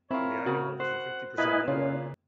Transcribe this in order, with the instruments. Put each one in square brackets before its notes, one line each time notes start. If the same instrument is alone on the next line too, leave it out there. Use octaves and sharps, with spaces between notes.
[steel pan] C4 [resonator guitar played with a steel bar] E4 F4 [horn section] A#4 C#5
[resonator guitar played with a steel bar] C#3 C4 [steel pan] F#4
[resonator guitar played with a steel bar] C5 [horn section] F#5
[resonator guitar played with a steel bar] A#2 [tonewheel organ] E4 D#5 G#5 [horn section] A#4 B4
[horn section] A#2 [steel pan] C#3 [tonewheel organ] C#4 [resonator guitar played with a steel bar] F4